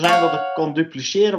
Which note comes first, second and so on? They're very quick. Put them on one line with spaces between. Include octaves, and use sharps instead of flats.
F5 C#5 F#5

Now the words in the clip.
zijn wat ik kan dupliceren,